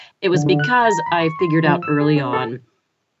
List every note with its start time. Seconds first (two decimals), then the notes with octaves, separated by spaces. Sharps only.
0.34 D3
0.46 D3
0.59 F#6
0.83 A#5
1.06 B5
1.20 C#6
1.39 C6
1.66 F3
1.82 E6
2.01 G#4
2.16 C#4
2.33 A4